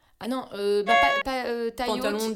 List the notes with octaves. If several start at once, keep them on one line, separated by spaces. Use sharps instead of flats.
C#5 F5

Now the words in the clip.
Ah non, euh, bah pas, pas euh, taille pantalon haute.